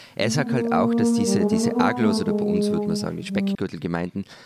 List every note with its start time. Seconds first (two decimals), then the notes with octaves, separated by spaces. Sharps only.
0.20 A3
0.35 B3
0.45 A#3
1.25 G3
1.38 G#3
1.49 A3
1.61 A#3
1.73 B3
1.99 A3
2.25 G#3
3.20 F#3
3.28 G3